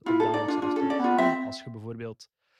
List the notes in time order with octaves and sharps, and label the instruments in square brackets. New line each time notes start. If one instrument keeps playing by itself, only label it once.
[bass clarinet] E4 [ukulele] F4
[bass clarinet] D#4 [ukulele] A4
[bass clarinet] D#4 [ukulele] D5
[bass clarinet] D4 [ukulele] F4
[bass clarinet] D4 [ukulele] F4
[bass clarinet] C#4 [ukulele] A4
[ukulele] D5
[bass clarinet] B3 [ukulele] F4
[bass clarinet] C4 [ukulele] E5